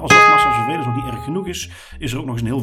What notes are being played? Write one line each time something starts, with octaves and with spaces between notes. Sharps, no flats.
G#4